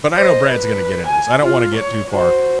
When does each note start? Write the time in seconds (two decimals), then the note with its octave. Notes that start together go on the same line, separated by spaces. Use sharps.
0.15 C5 D#5
0.49 B4
1.06 G#5
1.43 F4
1.74 C#5
2.11 F#4 C5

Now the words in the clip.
But I know Brad's going to get into this. I don't want to get too far